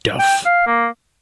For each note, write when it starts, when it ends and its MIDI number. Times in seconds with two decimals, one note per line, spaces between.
0.19 0.36 79
0.45 0.63 77
0.67 0.88 58